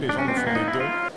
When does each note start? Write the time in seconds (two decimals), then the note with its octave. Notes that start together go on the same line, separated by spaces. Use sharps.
0.09 D4
0.19 C#4
0.28 C4
0.37 B3
0.47 A#3
0.56 D#4
0.68 E4
0.80 F4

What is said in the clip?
Les gens nous font des dons.